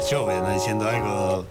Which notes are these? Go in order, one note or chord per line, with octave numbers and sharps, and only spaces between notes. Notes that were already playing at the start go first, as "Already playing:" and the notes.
Already playing: F#3 A#3 C#4 D#4 G#4 C#5
F#3 D#4 G#4
F#3 A#3 C#4 A#4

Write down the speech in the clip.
Yo voy a andar diciendo algo.